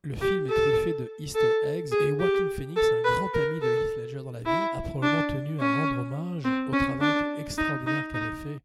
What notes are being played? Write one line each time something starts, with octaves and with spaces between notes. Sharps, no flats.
G4
A4
A4
G#4
G4
A4
B4
A#4
A4
E4
D4
C#4
C4
C#4
D4
D#4
D#4
D#4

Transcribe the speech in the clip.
Le film est truffé de Easter eggs et Joaquin Phoenix, un grand ami de Heath Ledger dans la vie, a probablement tenu à rendre hommage au travail extraordinaire qu'avait fait